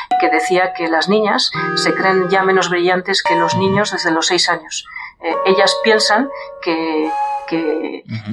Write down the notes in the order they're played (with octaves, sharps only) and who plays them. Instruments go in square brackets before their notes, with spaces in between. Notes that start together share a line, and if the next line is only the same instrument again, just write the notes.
[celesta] F#5
[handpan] D#3 F3 [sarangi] G4 [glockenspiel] D#6 G6 G#6
[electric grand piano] D5 A#5
[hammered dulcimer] A#4 C#5 [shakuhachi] D5
[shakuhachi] G#5
B4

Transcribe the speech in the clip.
que decía que las niñas se creen ya menos brillantes que los niños desde los seis años. Eh, ellas piensan que, que